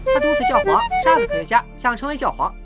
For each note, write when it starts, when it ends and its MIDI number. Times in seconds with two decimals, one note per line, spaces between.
0.06 0.20 72
0.20 0.41 74
0.42 0.49 78
0.54 0.63 74
0.65 0.74 67
0.78 0.86 82
0.91 1.03 78
1.04 1.15 72
1.16 1.25 70
1.30 1.39 74